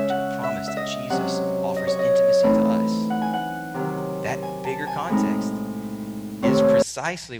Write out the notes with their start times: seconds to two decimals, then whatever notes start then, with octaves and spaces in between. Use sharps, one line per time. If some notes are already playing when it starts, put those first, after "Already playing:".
Already playing: C#3 G#3 C#4 E5
0.10 F#5
0.43 E5
0.68 E5
0.77 D#5
1.10 C3 F#3 C#4 F#5
1.76 D#5
1.87 C#5
1.99 D#5
2.43 E3 A3 C4 D#4
3.10 F#5
3.22 G#5
3.33 F#5
3.74 C3 D#3 F#3
4.43 G#5
4.65 A5
4.87 G#5
5.09 A2 G#3 C4 D#4
6.42 C3 D#3 A3 C4 C#5